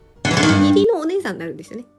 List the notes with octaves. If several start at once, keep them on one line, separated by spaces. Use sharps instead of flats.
D3
E3
D3
D#3
G2